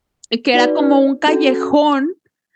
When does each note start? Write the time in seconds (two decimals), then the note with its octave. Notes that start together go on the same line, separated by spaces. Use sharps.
0.54 D#4 F#4 B4 D5
1.27 C#4 F#4 A4